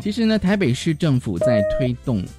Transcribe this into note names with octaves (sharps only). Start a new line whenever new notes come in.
D#5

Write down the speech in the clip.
其实呢，台北市政府在推动